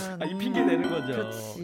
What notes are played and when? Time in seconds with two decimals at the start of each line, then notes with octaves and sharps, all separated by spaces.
0.24 A#5
0.54 C4 C#4 F4 F5
0.84 A3 F#4 F#6 G7